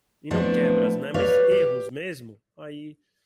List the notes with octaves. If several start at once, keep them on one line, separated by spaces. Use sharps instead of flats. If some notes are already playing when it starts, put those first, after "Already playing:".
F3 A3 B3 C4 D4 E4
G4 B4 C#5 D5 F5
G4